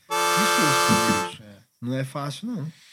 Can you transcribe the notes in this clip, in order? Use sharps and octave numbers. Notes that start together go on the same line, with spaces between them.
F3 A4 D5